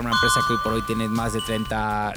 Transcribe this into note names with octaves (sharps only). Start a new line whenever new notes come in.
C6 D6 F#6
C6
F#7